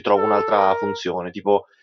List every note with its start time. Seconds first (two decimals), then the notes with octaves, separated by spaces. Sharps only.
0.16 A4
0.56 A#4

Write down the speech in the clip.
trovo un'altra funzione, tipo